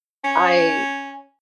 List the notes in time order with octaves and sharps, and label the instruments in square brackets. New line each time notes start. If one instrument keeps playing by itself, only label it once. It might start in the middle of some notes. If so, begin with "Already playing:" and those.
[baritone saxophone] C#4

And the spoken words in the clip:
I,